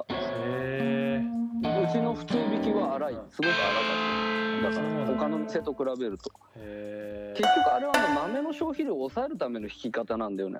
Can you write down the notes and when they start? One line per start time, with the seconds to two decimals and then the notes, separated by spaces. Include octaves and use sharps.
0.10 A3 B3 F#4 C5 C#5 E5
0.80 A#3
1.64 E3 D4 A4 D#5 F#5
2.30 G3 A#3 B3 C#4 D#4 G4
3.44 A3 C5
7.43 F#5
7.94 D4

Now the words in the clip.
へえ。うちの普通引きは粗い。うん。すごく粗かった。だから他の店と比べると。へえ。結局あれはね豆の消費量を抑えるための引き方なんだよね。